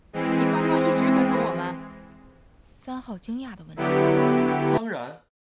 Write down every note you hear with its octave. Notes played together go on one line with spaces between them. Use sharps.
E3 G#3 C4
D3 F#3 B3 E4 G4